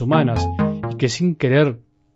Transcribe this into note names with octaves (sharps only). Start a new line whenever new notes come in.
C3 D#3 A#3
F2 G#5
D#3 G#3
A#2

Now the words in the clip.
humanas y que sin querer